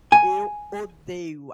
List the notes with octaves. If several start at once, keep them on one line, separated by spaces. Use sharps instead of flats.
G#5